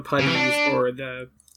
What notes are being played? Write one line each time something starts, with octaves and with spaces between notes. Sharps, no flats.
C#3
E3
D4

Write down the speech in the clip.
putties or the